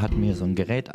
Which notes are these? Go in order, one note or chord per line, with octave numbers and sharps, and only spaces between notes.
E3 F4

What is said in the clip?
hat mir so ein Gerät